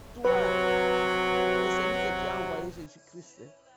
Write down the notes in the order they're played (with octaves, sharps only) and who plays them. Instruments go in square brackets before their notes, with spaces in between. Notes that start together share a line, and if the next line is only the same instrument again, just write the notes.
[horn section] C3 F#3 [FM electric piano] B4